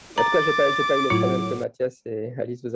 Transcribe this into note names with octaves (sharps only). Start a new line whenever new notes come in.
A#5 D6 A6
A2 F#3 F4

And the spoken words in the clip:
en tout cas, je n'ai pas, pas eu les problèmes que Mathias et Alice, vous